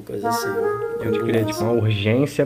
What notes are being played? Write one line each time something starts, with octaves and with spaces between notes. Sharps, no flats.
A#3
G4
A#4
G#4
A#4
A#4
G#4
D#4
F4